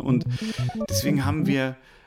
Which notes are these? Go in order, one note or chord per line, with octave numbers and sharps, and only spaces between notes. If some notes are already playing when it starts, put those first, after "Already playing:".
C#3 E3
B2
A3
B2 E5
F#5
A3
D5
G2 C#5
E3 G3
G2
E3 G3